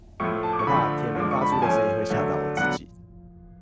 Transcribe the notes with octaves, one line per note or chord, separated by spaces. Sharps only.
A2 F3 A3 C#6
A5
D6
C#6
D3 F3 A3 B5
D3 F3 G#3 D6
C#6
B5
A5
F3 A3 C#4 G#5
D3 F#3 A3
D3 F#3 B3 F#5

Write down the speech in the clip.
我怕铁门发出的声音会吓到我自己。